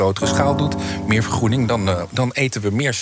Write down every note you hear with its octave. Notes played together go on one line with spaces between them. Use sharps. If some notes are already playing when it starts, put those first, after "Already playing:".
E2 G2 C#5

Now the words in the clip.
grotere schaal doet, meer vergroening, dan, uh, dan eten we meer